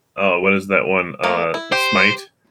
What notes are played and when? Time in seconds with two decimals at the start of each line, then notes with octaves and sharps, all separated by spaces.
1.23 A3 A#3
1.54 E4
1.72 G4 C5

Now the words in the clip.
Oh, what is that one? Uh, smite.